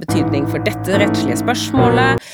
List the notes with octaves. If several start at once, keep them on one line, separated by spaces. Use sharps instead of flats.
A1 G#2 E3
G#2 E3 A3 C#4
A#1 A#2 F#3 A#3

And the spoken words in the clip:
betydning for dette rettslige spørsmålet'.